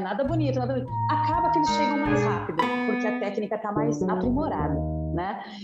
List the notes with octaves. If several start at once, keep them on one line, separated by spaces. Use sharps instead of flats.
F2 B2
A2 A#5
D#3
G#3 D#4 A#4 D5
B1 G#2 D3 D4 G#4
B3 B5
D3
F#3
F#1
G2
D#2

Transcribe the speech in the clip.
Nada bonito, nada bonito. Acaba que eles chegam mais rápido, porque a técnica está mais aprimorada né?